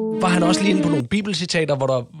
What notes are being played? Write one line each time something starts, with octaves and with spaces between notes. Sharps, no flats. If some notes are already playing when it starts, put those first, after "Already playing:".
Already playing: A3
D#4
D4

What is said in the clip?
var han også lige inde på nogle bibelcitater, hvor, der,